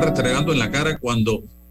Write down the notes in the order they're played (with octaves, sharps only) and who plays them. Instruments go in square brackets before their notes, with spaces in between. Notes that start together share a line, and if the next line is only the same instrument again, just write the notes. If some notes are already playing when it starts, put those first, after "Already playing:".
Already playing: [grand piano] G#2 F#3 C#4 E5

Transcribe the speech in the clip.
restregando en la cara cuando